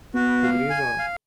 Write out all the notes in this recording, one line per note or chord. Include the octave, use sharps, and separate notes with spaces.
B3 F#4
F5
G#5
F5